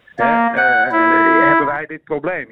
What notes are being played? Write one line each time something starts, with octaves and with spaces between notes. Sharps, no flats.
A#3
F#5
E4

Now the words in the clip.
hè, uh, hebben wij dit probleem.